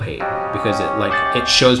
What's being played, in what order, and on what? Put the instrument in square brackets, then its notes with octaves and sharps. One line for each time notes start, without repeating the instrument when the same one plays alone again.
[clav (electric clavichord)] F2 F#3 G3 [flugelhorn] C#4 [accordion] G4 D#5
[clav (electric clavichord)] F#2 C5 F#5 [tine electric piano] D6 G6 A6